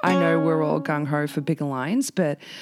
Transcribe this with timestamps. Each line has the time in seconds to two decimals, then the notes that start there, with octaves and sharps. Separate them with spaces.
0.06 C#4 C#5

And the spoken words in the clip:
I know we're all gung ho for bigger lines, but